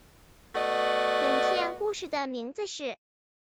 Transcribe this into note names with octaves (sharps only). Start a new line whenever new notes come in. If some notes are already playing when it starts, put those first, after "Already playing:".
A3 B3 F#4 D5 D#5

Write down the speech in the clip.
本片故事的名字是